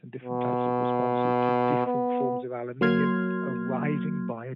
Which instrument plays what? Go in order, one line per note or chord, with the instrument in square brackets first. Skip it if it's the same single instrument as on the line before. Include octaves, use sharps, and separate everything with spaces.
[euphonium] B2
B3
[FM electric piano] F#3 A#3 C6 F6 G#6